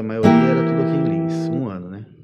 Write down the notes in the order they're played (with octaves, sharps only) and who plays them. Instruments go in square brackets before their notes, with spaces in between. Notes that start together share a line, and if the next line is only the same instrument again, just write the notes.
[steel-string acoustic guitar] E3 A#3 E4 G4 A#4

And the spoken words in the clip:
a maioria era tudo aqui em Lins, um ano, né?